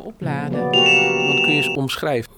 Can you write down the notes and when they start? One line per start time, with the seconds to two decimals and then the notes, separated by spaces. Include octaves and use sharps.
0.22 A#2 C#3 F3
0.51 F#3 B3 D5
0.74 A#3 F#4 G4 F7
0.86 E7